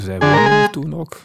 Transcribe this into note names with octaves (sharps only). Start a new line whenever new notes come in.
D3 G#4
G#3 A#4
G#4
G#3